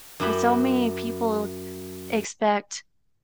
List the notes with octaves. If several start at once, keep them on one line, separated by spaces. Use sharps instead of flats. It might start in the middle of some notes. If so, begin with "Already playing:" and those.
F#2 E4 F#4 G4 B5